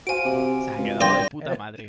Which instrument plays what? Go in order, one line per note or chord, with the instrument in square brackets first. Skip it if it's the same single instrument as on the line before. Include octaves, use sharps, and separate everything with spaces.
[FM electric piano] F#4 C5 F5 [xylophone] G#5 D7
[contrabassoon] C3
C#2
[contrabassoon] G2 [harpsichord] D5 G5 [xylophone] C6 A#6